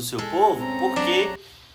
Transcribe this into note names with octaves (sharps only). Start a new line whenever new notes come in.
G#3 A4
C4 C#4 A#5
F#3 D4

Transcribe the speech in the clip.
seu povo, porque